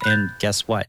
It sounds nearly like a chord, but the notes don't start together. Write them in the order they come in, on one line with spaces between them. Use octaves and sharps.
B5 F#6 G6 A6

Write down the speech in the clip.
And guess what?